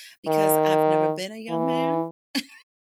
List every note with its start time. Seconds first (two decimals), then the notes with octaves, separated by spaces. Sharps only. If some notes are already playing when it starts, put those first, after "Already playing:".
0.27 D#3
1.49 E3